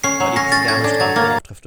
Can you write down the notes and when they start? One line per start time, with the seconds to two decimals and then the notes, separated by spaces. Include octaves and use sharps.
0.04 C#4 C7
0.20 F#3
0.36 C#4 A#6
0.52 C#4 A6
0.68 A2 G#6
0.84 D4
1.00 F#3 A6
1.16 A#3